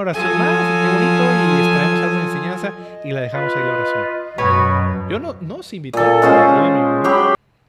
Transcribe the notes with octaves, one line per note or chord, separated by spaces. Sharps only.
F3 F#3 F4 A4 G#5 D#6
D#5
F4 B4
F#2 B2 F#4 B4 C#5
A#2 A4
G#3 C#4 F4 C5
F#3 G4 B5 C6